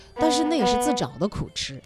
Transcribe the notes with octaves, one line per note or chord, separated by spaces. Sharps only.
B3
B3